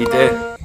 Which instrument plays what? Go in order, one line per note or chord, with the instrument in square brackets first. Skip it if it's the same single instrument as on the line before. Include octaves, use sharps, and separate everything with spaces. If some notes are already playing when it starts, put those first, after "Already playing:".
Already playing: [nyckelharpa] A#4
[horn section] A#3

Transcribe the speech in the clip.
he did.